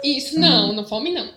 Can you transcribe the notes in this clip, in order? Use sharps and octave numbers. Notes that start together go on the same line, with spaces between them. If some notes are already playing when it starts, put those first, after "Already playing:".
Already playing: C#5
F3 B3 D#4